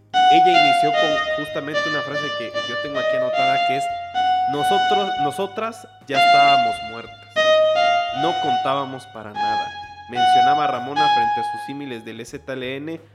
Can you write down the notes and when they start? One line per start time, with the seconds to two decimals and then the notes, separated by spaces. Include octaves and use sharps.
0.14 F#5
0.54 F5
0.95 D#5
1.74 D5
2.14 D5
2.55 D5
2.95 D#5
3.35 F5
4.15 F#5
4.55 F#5
6.15 F5
7.36 D#5
7.76 F5
8.16 F#5
9.36 G#5
10.17 F#5
10.96 G#5